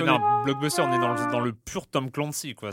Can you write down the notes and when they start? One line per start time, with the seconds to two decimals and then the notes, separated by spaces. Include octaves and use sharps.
0.12 G#4
0.72 F4
1.03 D4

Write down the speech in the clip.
le blockbuster, on est dans le, dans le pur Tom Clancy, quoi.